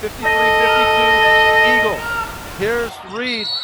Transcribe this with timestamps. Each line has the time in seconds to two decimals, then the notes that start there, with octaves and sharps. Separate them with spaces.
0.24 A4 D#5